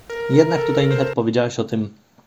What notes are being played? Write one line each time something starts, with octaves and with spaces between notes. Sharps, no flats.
A#4
A#4
A#4
A4
A#4
C5